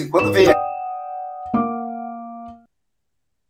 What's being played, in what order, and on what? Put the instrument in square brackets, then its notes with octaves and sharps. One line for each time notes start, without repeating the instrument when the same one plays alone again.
[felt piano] G#2 D#4 E7 [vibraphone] B4
[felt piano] D5 G5 D#6 [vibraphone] F#5
[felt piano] A#3 F5 D6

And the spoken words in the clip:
em quando, vem.